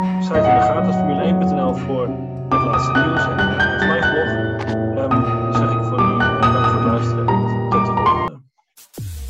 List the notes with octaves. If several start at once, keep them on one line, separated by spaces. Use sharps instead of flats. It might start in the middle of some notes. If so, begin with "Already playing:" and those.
Already playing: F#3 A#5
A2 D#5
F#5
D#5
F#3
F#3
C3
C3
C3 D6
D#6
C3 F#6
F#6
G3 F#6
G6
G3 A6
F#6
A2
A2
A#2 D#6
A#2 D#6
G3 D6
F#6
A#2 D#6
D#6
A#2
G3 A#5
G3 D6
A#5
C6